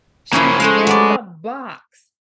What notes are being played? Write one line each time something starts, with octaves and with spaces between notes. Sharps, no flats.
C#3 F3 A#3 C#4 E4 G#4
G#3 A3 C5 F5
F#3 B4 D5